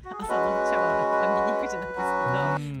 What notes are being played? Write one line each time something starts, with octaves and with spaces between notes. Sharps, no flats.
F#4
G#4
A4
G#3 C#4 F#4 B4
B4
F#3 C#4 F#4